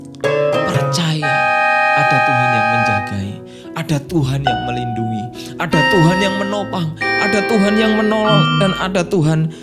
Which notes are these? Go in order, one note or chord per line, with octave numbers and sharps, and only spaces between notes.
D3 C#5
D#3 C4
C#3
D#5 G5 G#5
F#5
C4 A#5
D2 G#2 G4 A#6 D7
D#3 B3 C6 D6 F6 G7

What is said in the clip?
percaya ada Tuhan yang menjagai, ada Tuhan yang melindungi, ada Tuhan yang menopang, ada Tuhan yang menolong, dan ada Tuhan